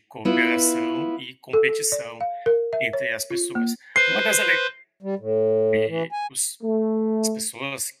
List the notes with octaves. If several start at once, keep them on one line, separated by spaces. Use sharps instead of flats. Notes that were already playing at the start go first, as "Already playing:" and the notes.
B3 E4 F4
A4
A4
D5
F5
A#4
E5
C#5
F4
A#3
B4 C5 C6 C7
G3
A2
E3
G#5
A3